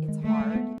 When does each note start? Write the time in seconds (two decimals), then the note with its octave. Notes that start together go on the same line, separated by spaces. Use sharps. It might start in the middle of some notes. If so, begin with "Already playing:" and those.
Already playing: D#3
0.08 G#3
0.24 G#3 A3
0.40 G#3
0.55 B3